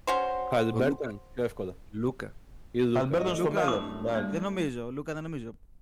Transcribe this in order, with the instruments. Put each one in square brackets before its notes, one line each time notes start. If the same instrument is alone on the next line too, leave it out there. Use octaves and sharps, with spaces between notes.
[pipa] C#4 F#4 C5
[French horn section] A3 D4 [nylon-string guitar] F#4 D#5
[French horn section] F#2 C3 D4 [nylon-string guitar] A3 C4 E4 [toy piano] D#6
[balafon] G3 A#3